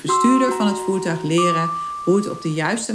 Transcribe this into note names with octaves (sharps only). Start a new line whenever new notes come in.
F#4 C6 E6
F#4 A#5
D6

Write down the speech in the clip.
bestuurder van het voertuig leren hoe het op de juiste